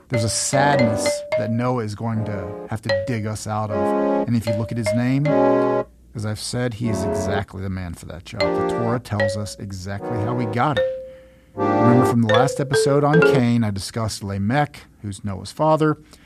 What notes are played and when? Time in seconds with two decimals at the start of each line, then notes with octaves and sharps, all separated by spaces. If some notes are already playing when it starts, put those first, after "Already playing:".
0.14 D5
0.53 F#2 D#3 G3 B3 D4 D5
0.73 C#5
0.79 D5
1.06 D5
1.32 D#5
2.10 D3 F3 G#3
2.89 C#5
3.67 F3 G#3 C#4
4.47 D5
4.86 D#5
5.25 B2 G#3 C#4 D5
6.84 E2 C#3 F#3 A3
8.40 F3 A#3 D4 G4 D5
9.20 C#5
9.98 D#3 F#3 B3
10.77 C5
11.55 G#2 F3 A#3 D4 G4
12.29 C5
12.34 B4
12.74 A4
13.13 F3 A#3 C#4 A4
13.22 G#4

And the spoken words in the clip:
There's a sadness that Noah is going to have to dig us out of. And if you look at his name, as I've said, he is exactly the man for that job. The Torah tells us exactly how he got it. Remember from the last episode on Cain, I discussed Lamech, who's Noah's father.